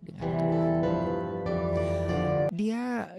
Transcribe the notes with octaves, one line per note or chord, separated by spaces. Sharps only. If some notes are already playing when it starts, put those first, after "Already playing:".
E2 C3 E3 G3
A4
G2 F3 B4
F2 E3 G3 D5
D5
G2 D3 F3 D5